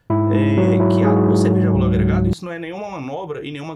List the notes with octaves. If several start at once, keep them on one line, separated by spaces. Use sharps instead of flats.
G#2 E4
G#2
F#3
F#3 E4
G#2 G#4
F#4
G#2
F#3
C#2
C#2